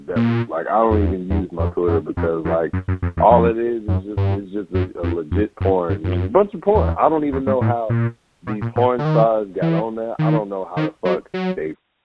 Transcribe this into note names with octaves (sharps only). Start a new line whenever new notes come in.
A#2
F2
E2
E2
F2
F#2
F2
F2
F#2
F#2
F2
E2
F2
F#2
G2
F#2
F2
F2
F#2
G2
F#2
E2
E2
G#2
A2
A#2
B2
A#2
A2
D3
D#3
E3
D#3
D#3
F#3
F#3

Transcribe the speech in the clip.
devil. Like I don't even use my Twitter because like all it is is just it's just a, a legit porn, a bunch of porn. I don't even know how these porn stars got on there. I don't know how the fuck they